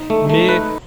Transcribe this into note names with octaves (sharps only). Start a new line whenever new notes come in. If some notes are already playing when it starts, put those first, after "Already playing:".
Already playing: D#4
A3
A3
B4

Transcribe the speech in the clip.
mais